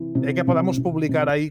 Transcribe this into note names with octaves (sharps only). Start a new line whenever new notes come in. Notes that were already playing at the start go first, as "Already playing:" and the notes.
Already playing: C3 E3
C3
C3
C3
C3